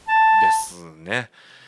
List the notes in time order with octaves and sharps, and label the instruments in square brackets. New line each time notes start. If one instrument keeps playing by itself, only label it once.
[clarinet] A5